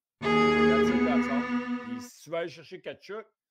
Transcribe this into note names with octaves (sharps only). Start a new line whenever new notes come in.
D#2 G#4
B3